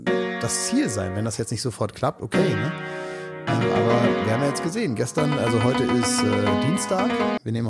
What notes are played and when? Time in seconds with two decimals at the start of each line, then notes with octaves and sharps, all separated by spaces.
0.07 F#3 A#3
2.34 D#3 F#3
3.47 C#3 E3
3.61 F#3 A#3
3.75 F#3 A#3
3.90 G#3 B3
4.04 F#3 A#3
5.18 B3
5.32 B3
5.47 B3
5.61 B3
5.74 B3
5.89 B3
6.03 B3
6.18 B3
6.32 B3
6.46 G#3 B3
6.99 B3
7.10 A#3
7.19 G#3 B3